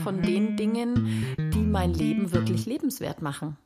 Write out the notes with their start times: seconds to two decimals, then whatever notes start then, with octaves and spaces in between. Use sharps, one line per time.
0.23 G#3
0.96 A2
1.22 C3
1.38 D#3
1.53 E2
2.01 A3
2.34 A2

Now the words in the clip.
von den Dingen, die mein Leben wirklich lebenswert machen.